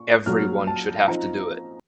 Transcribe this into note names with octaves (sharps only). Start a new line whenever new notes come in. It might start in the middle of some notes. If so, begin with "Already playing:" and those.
Already playing: A#2 C#6
A#2 F#3 A3 F6
A5
F3 C4 D#4 A#5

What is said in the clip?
everyone should have to do it.